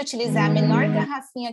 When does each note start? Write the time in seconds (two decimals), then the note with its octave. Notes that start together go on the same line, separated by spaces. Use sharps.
0.22 D#3 G#3 B3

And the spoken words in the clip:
utilizar a menor garrafinha